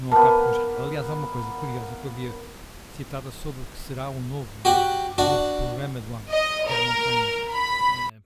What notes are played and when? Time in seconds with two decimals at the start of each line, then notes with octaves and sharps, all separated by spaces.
0.12 A#3 B3 A5
4.65 F#4 G4 F#5
5.18 D4 F#4
6.30 D#5
6.66 A#4
7.52 B5